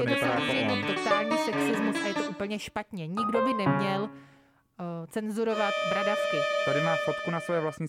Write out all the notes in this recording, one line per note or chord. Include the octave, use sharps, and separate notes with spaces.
C#4
B2
D3
B3
D3
F#4
D5
D#4
C#3
F#2
E4
D4
D#6
C5
C#3
D5 D#5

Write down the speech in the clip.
je to jako samozřejmě on. totální sexismus a je to úplně špatně. Nikdo by neměl uh, cenzurovat bradavky. Tady má fotku na své vlastní